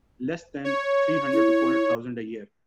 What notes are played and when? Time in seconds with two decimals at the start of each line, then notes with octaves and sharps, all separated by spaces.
0.64 C#5
1.33 E4